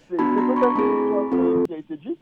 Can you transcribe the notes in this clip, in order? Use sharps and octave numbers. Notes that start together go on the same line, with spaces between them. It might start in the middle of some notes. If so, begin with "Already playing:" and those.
B3 D4 F#4 A5 B5
A#5 C6
B5 C#6
A3 C4 E4 G#4 A5 B5
C4 F4 A4